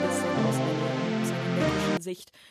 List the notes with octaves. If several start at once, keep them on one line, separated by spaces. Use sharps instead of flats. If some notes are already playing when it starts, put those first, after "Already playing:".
Already playing: G2 F3 C4 D4 D5
C3 D#3 A3 C4
C3 F3 A3
D#2 D3 G3 A#3 D#4 D#5